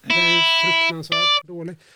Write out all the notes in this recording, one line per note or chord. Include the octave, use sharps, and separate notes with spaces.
E4
D5